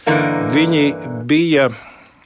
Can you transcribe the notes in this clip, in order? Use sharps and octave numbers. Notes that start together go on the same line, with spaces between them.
G2 D3 E3 A#3 D#4